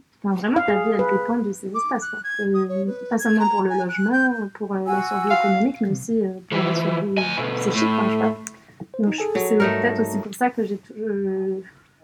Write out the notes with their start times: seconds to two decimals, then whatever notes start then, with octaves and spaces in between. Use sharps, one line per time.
0.56 F5
0.68 G#4
0.99 B4
1.75 D6
2.01 F#6
2.24 G#6
2.54 D#6
2.69 C#5
2.87 B4
3.19 G#6
3.39 A#5
3.70 G#5
3.89 F#6
4.12 G6
4.86 F#4 G#5 E6
5.30 F5
6.52 E3 F3
7.18 D2 G#5
7.38 B2 D3
7.73 A2
8.94 C5
9.07 D#4
9.18 G#4 A4 G#5
9.35 F#3
9.60 G#2 G3 A3 D#4 A#4